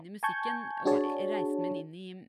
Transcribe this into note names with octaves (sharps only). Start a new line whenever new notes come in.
G#5 A5 C#6 G6 G#6
D4 F#4 G#4 C#5 A5